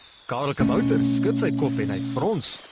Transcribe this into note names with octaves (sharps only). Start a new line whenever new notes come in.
B2 A3 C#4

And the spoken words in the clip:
Karel Kabouter skud sy kop en hy frons.